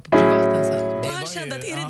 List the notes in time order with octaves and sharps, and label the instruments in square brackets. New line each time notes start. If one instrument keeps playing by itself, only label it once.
[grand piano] A2 F#3 C#4 E4 G#4